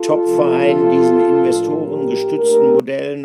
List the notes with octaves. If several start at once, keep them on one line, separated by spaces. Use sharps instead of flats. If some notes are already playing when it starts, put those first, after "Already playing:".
Already playing: F4 A4
C3 F3 C4
A2 F3 A#3 D4
G4 A#4
A#2 A3 D4 G4 A#4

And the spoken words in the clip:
Top-Vereinen, diesen Investoren gestützten Modellen